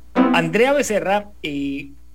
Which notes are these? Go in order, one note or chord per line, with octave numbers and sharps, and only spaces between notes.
G3 B3 C4 E4